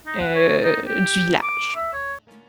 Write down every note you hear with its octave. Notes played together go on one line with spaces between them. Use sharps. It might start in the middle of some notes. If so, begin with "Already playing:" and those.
D#4
F#5
C#5
D#4
G4
D6
E5
C#5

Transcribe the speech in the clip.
euh, du village.